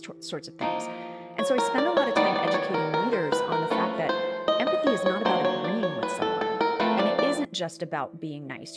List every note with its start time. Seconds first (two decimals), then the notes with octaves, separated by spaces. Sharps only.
0.61 F3 A#3 D#4
1.39 C#5
1.58 A#4
1.78 D5
1.97 C#5
2.16 D#3 G3 B3 D5
2.36 D5
2.48 D5
2.54 C#5
2.74 A#4
2.94 A#4
3.13 C5
3.32 B4
3.52 A#4
3.70 F3 A3 C#4 B4
4.09 C5
4.48 D#5
4.67 D#5
4.87 C#5
5.06 C#5
5.25 F#3 A#3 D4 C5
5.45 C#5
5.64 D5
5.83 C#5
6.03 B4
6.22 A4
6.41 A4
6.61 A#4
6.80 F3 A3 C4 B4
6.99 D5
7.19 D5